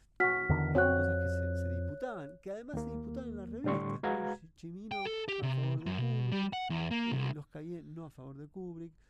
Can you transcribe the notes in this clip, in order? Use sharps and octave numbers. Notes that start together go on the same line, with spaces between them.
F#4 F6 B6
E2 D3 D#3
F2 C4 F#4 C#5 F#6
D#2 A#3
A2 D3 G3 C6 C#6
G#3 F#4 B4 F5 A#5 G#6
G5
A4
G4
C3
F#2
B2
G3
F#5
E2
A#3
C2